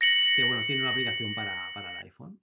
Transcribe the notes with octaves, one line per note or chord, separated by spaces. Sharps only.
A#6 C#7 F#7